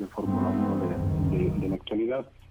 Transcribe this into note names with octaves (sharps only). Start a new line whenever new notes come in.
G2 E3 A3 B3 C4
F#1 D2 G2 D#3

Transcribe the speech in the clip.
de Fórmula 1 de, de, de la actualidad